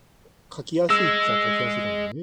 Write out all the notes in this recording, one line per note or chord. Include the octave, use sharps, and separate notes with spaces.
G#3 E6